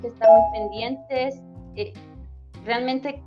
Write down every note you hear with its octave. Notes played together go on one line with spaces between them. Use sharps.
E5 G#5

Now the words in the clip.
que estar muy pendientes. Eh, realmente